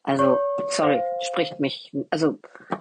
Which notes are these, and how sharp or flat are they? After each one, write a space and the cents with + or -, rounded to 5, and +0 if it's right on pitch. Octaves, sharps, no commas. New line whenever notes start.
C#5 +40 C#6 -25
C5 +0 F5 +0